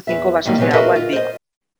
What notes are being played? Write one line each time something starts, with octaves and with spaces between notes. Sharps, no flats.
E2 B4 E5
G#2 D#3 G3 A#3
C3 F3 F#3 G#3 B3 C4
F#4 G#4 A#4 B4 D#5 E5
F4
C5 D#5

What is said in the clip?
o cinco vasos de agua al día.